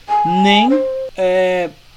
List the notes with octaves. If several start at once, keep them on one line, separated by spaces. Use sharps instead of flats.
G#5
C5